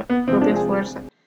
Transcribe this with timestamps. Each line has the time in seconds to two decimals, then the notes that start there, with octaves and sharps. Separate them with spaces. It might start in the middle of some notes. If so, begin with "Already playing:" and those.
0.10 B3
0.27 C3 F3 G#3 C4
0.42 D4
0.56 G#4